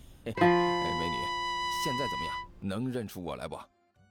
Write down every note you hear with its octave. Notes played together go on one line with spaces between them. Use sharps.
F3 C5 B5